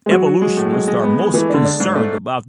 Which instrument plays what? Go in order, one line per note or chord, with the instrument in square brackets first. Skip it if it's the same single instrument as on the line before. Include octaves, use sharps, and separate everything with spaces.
[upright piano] G#3
[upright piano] F#3 [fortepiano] F#4
[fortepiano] F#4
G#3
A2
G#3
G#3
B3
G#3
[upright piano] E3 [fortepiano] A3
[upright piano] D3 [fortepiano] D4
[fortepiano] D4
G#2
A3